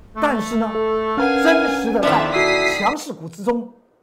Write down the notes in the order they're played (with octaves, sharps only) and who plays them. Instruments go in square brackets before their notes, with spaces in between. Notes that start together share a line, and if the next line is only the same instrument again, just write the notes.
[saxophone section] A3
[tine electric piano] A4
[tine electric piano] C#4 B4 F#5 [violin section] D4 G#5 [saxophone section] A#4 F5
[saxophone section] E2 F3 [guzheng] D#3 D4 [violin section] E5
[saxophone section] B2 D3 E4 [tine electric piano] F#4 E5 [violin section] D#6 B6 C7